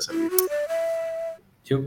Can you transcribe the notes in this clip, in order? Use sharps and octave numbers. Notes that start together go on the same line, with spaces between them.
E4
F#4
D5
E5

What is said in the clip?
salida. Yo